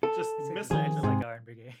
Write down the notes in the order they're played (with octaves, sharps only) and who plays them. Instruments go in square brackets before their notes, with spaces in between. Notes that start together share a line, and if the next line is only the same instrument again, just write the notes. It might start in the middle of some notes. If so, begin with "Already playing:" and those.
[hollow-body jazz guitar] A4
[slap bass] D#3 F3 [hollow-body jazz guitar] G#4
[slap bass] G#2 [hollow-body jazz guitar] C3 G#4